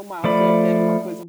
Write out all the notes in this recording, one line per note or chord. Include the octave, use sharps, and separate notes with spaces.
F3 A3 D5 B5